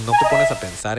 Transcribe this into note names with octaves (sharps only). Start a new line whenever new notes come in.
G#5
A#5
D#5
E5